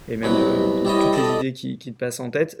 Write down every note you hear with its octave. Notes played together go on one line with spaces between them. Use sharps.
C2 B2 F#3 B5
G3 E4 C#5 D#5
A4 D5 D#5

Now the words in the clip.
et même de, toutes les idées qui, te passent en tête.